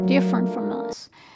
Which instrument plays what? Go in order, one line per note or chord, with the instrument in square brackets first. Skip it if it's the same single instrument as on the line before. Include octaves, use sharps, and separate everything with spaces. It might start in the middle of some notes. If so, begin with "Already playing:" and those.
Already playing: [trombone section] F3 A3 D4 F4 A#4 [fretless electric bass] F#3